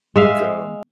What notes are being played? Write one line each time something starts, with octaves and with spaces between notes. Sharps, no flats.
G#3 E5 F5